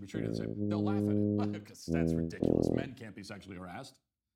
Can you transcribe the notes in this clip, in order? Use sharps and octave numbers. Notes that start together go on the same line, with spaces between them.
A1
G#2
E2
E1